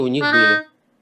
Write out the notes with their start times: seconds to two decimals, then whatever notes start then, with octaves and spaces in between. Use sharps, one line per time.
0.21 D4
0.33 D#4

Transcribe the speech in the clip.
у них были.